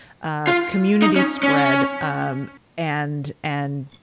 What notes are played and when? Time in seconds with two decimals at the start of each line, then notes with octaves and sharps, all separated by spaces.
0.47 F4
1.02 D#4
1.16 C#4
1.43 C#4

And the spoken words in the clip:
uh, community spread. Um, and and